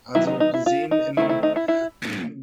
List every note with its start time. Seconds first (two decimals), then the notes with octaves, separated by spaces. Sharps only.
0.15 D#3 F#3 B3 E4
0.27 D#4
0.40 D#4
0.54 E4
0.66 F4
0.91 D#4
1.17 D#3 F#3 A3 C4 E4
1.29 E4
1.43 D#4
1.56 E4
1.68 E4